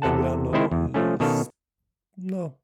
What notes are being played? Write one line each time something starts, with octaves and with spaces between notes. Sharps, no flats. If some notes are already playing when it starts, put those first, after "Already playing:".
E2 C3 A4 F#5 A5
D#3 G#3 C4 E4 C5
E2
F3 A3 C#4
B2 D#3 C#4 A4 F5